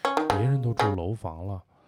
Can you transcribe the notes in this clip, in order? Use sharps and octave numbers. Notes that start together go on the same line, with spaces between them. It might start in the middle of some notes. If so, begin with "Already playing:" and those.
C#4
D#3
C#3
C#3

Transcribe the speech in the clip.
别人都住楼房了，